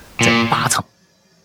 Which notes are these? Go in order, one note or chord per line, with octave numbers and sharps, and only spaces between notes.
A#2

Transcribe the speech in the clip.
在八层。